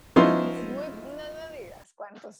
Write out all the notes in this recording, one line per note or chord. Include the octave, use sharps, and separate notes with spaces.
F3 B3 C#4 D#4 E4 C6